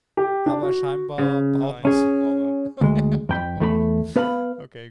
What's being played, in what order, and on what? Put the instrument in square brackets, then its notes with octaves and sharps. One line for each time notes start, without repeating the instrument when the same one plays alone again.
[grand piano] G4
D4
F#4
[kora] C#3
[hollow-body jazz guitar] C#4 G#4
D2 G#3
F2 G5 B5
E2 A3 F#4 B5
B3 B4 F5 A#5 B5